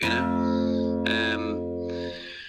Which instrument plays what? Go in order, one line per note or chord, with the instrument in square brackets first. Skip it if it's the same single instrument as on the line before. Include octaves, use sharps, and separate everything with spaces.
[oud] F2 A3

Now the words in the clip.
You know, um,